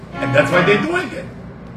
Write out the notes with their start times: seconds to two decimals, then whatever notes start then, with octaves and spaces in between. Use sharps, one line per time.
0.13 C#4 F4
0.52 D3 A#3 B3 D#5 F#5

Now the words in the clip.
And that's why they're doing it.